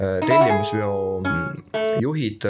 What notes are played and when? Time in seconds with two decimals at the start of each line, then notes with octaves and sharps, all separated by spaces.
0.22 D#4
0.31 E4
0.41 F#4
0.49 G#4
1.25 C#4
1.74 A3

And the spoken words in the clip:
tellimusveo juhid